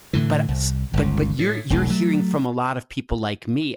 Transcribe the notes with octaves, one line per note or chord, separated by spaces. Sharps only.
A2 D3 E3
C2
G1 C#2
A2
E1 B1 G#3
F#3 A3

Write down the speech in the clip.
but, but, but you're, you're hearing from a lot of people like me.